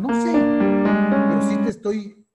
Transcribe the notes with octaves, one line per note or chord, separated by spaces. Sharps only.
A#3
D4
G3
G#3
C#4